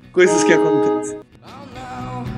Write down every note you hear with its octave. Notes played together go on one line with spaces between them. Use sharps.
D#4 G#4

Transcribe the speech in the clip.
Coisas que acontecem.